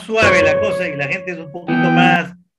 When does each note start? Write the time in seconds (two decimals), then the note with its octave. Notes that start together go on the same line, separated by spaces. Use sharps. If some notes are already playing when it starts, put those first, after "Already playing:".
0.22 C#5
1.68 E3 B3 G5